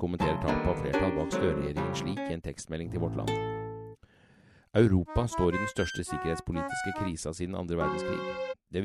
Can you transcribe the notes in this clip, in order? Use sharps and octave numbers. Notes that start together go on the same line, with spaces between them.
C#3 F#3 A3 A5 C6
D3 D#3 G3 A#3 B3 D4
C#4 D4 G4 A#4
D#3 F#3 G#3 A3 C4 D4
F2 A2 C#3 G3
C#4
A1
A4
D#4
E4
C5
G6
F#4
C#4
F#5
D#4
F#3 C#4 C5